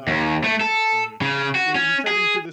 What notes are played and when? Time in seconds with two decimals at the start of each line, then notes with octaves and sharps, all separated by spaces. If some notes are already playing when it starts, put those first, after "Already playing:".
0.08 D#2
0.44 A3
0.61 A4
1.21 C#3
1.55 F#4
1.75 C#4
2.07 G#4